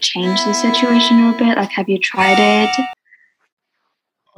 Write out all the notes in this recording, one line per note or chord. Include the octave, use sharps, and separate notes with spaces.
B3 E4
F#5 A#5 D6 E6 F6